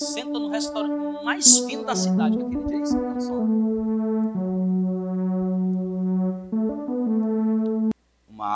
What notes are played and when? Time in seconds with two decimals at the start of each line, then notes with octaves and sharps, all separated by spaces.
0.01 D4
1.46 B3
1.70 A3
1.94 F#3
2.18 A3
2.36 B3
2.55 D4
2.73 D4
2.90 B3
3.15 B3
3.39 A3
4.35 F#3
6.52 A3
6.69 D4
6.88 B3
7.06 A3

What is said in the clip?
senta no restaurante mais fino da cidade, que é que ele diz, garçom? Uma